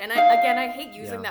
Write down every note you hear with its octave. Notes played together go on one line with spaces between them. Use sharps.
D#4 F5